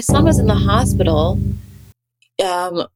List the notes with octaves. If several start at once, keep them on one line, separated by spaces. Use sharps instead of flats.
C2 F#2 A2 C#3 G3